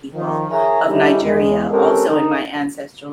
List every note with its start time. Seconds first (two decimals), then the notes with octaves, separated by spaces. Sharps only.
0.15 D#3 F3
0.50 G#4 A#4 C#5 E5 G#5 A#5
0.87 D3 G3 C#4 D#4 E4 G4
1.24 E2 G#3
1.71 G#3 C4 C#4 G4 A4 A#4
2.08 D#4